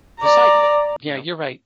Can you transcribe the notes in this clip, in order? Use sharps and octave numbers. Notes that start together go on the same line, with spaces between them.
D5 A#5